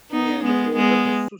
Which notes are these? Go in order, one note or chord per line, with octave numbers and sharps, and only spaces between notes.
B3 D#4
G#3 B3
G#3 B3